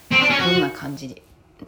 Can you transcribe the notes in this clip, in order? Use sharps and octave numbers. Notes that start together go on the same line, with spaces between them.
C4
D4
C#4
F#4